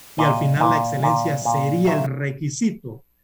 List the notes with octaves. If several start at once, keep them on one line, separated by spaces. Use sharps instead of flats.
A#2 D#5
A#2
A#2
A#2
F#3 E5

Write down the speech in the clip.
y al final la excelencia sería el requisito